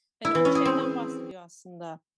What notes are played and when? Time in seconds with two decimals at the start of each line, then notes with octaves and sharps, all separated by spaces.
0.25 E4
0.35 E3
0.45 C#4
0.55 G#4
0.65 C4